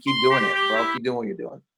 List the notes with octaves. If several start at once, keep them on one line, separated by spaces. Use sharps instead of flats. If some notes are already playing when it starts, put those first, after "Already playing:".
C6
G4
G4
E4